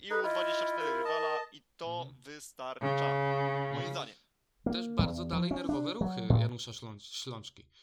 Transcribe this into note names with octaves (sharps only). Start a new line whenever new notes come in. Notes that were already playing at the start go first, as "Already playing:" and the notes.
D#4 A4 B4
E4 F4 D#5
A#4
D#5 A5
C#3
A#3
E2
F3
C#4
D4
F#3
A2